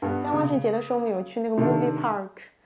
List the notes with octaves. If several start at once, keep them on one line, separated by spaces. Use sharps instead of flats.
G2 B3
C#3
C3 D#3 A3 D4